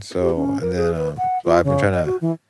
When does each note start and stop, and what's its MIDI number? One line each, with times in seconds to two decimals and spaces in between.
0.21 0.31 67
0.36 0.60 61
0.61 0.72 70
0.76 0.92 68
0.96 1.09 71
1.18 1.39 78
1.45 1.60 65
1.64 1.82 49
1.94 2.04 75
2.06 2.17 66
2.21 2.31 52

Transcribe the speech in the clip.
So and then um, so I've been trying to